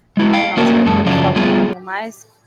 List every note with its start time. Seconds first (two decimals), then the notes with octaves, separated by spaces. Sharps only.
0.17 G#3 E4 F#4
0.33 F5 G5
0.57 A3 A#3 C#4 D4 F#4 A#4
0.86 F#2 G#3 A4
1.06 F#2 C#3 F3 F#3 D4 F4
1.36 G3 A3 B3 F4 G#4